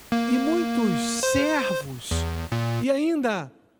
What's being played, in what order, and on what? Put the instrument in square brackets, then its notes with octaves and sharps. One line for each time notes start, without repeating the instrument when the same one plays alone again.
[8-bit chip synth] A#3
C5
E2
A#2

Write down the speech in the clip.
e muitos servos, e ainda